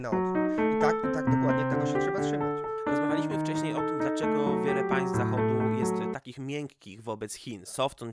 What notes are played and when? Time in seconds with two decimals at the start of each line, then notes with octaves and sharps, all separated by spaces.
0.12 F#3
0.35 D#4
0.58 A3
0.81 A4
1.03 C4
1.27 C3
1.49 C4
1.72 D3
1.95 G4
2.18 D3
2.40 A4
2.64 A4
2.87 D4
3.09 D#3
3.31 D#3
3.55 D#4
3.77 A4
4.00 D#4
4.23 A3
4.46 F#3
4.68 G4
4.91 F#3
5.14 A2
5.37 A3
5.60 A3
5.82 F#3